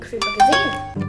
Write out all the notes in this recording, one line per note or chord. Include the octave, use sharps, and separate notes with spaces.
D6
G5
C#5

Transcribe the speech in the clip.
Creeper gesehen.